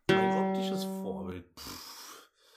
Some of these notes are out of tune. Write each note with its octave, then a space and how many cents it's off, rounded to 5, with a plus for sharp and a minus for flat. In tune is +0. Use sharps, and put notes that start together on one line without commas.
G3 -40